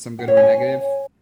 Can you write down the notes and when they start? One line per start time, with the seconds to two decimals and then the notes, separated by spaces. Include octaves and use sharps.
0.19 F#5
0.28 C#5
0.37 G#5